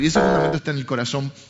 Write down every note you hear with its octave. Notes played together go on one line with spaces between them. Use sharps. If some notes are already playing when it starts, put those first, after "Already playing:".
C#2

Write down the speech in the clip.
Y ese fundamento está en el corazón